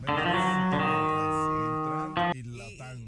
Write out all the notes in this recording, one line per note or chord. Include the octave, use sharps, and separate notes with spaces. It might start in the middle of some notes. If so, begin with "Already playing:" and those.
D3
D#3
F3
F#3
D3
D#3
F3